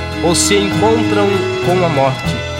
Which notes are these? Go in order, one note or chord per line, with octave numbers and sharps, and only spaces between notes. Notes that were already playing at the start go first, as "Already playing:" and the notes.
D#4
F#4